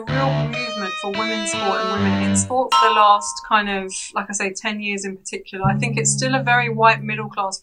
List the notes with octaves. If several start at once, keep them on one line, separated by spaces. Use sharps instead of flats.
D2
D#5
E4
A3
G2
A#5 C6 E6
C#3 G#3